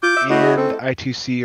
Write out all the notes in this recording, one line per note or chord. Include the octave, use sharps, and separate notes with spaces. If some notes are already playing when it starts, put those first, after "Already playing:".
F4 D6 G6
E5
A3 E4 F#4 D#5
G#4
C4 A4